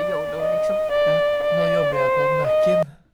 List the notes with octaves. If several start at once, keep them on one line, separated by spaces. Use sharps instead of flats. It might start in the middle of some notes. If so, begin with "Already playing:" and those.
Already playing: D5
D#5
D5
D5
C5
D#5